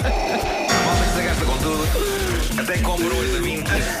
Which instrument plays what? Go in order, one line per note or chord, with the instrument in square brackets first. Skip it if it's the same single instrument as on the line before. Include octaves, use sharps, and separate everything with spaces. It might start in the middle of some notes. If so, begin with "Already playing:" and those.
[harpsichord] A#1 F3 G3 F#4 C#6 D6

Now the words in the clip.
Há malta que se gasta com tudo. Até com broas de 20.